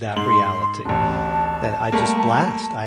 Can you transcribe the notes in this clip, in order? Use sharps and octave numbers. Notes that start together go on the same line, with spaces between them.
G#2 C6 F#7
D1 A1 A5
G3 A3 A#3